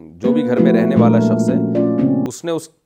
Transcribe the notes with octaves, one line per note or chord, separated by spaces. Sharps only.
A#3 B3 D4 B4
F3 A3 E4 F#4 B4
A#2 G#3 A3 D4 A4 A#4
F3 A#3 C#4 F#4
A3 C#4 F4 D5
C#3 A#3 C4 C#4 D#4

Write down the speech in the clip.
جو بھی گھر میں رہنے والا شخص ہے اس نے اس